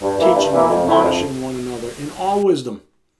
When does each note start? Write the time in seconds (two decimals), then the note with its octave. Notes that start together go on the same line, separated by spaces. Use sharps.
0.02 G2
0.18 E3 A#3 E4
0.36 G2
0.52 E3 A#3 E4
0.69 F2
0.86 D3 A3 C4 E4
1.03 F2